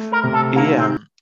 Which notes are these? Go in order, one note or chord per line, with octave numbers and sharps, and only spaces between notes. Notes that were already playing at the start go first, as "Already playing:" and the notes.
Already playing: A3
A#4
C3
A4
D#3 A#3
C4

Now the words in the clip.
Et euh,